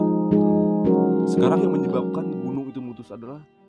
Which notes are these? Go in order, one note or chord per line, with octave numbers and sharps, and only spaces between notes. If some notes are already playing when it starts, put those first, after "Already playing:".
Already playing: F3 G#3 D#4 G#4
F3 G#3 D#4 G#4
F#3 C#4 F#4 A#4
F#3 C#4 F#4 A#4